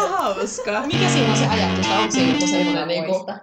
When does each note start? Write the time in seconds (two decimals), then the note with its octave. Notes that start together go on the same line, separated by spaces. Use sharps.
0.93 C#3 A#3
1.51 F#2
1.83 E4 A5
2.14 B1 C4
2.34 D4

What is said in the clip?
hauska. Mikä siinä on se ajatus? Onko siinä joku semmoinen niin kuin,